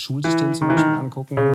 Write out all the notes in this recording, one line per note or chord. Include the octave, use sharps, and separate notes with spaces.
E3
D#3
E3
D#3
C#3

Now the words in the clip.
Schulsystem zum Beispiel angucken,